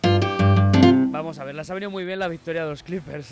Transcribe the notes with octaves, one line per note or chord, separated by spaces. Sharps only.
G2 F4
G2 G4
G2
G2
C3 D4
F4